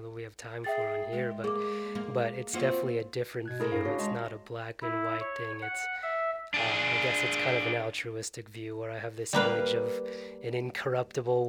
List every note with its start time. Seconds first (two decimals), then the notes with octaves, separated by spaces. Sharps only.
0.64 G#4 E5 G5 A6
1.12 G#3
1.44 A#3 G#4 D6
1.95 A#3
2.53 A#3 C4 F4 F#4
3.46 B2 F#6 G#6
3.60 A3 E4 G#4 A#4 C5
3.72 G2 F5 A#6
3.85 C#3 D4 F#4
3.99 G#3 D#5 A5 C6
4.82 E4
5.20 C#5
5.62 F#5
6.03 E5
6.54 D4 G#4
9.33 G3 A#3 B4 F5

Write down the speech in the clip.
that we have time for on here, but but it's definitely a different view. It's not a black and white thing. It's uh, I guess it's kind of an altruistic view where I have this image of an incorruptible